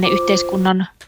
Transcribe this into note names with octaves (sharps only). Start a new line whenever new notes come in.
F4 C5 D6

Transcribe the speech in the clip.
ne yhteiskunnan